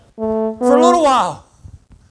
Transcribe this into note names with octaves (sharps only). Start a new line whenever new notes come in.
A3
B3